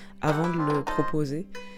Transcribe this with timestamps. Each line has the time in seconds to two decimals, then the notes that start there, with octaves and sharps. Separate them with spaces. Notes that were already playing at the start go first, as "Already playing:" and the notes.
0.28 G3 A#3 C4 A4 F#5
0.44 E4 B4 D6 E6
0.58 C4 D4 F4
0.70 E3 A#3
0.87 D#4 F4 A4 C5 D#5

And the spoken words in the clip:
avant de le proposer.